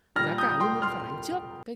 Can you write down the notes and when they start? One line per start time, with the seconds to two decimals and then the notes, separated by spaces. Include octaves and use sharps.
0.16 A#2 G3 F6 A#6
0.38 D#6 G6
0.60 G5 C6
0.82 C6 F6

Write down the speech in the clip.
giá cả luôn luôn phản ánh trước cái